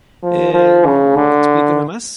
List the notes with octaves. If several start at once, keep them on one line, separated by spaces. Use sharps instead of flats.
F3
F3
C#3
D3